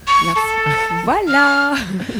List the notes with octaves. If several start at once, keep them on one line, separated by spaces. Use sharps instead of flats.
C#6
A4
F6